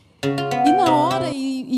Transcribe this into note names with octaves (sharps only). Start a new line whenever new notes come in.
C#3
F4
B3
G5
C3
E4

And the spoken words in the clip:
E na hora, e,